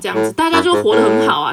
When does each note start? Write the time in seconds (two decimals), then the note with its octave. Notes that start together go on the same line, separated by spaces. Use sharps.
0.14 A2
0.53 F#2
0.73 G#2
0.92 A2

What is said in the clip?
这样子大家就活得很好啊。